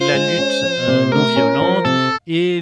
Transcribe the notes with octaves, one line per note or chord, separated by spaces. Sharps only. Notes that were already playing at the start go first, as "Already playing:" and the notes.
Already playing: F4 C5
G#3
C#4
F3
C3
A3 A#4
C#4
F3
C3 A4